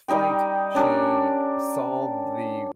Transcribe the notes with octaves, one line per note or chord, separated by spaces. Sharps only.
G3 D#4 D#5 G5
C#4 D4 G4 A#4